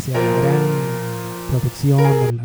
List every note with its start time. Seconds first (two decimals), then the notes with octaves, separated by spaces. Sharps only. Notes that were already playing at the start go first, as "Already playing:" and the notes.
0.14 A#2 F3 A#4
1.98 A#4
2.04 G#4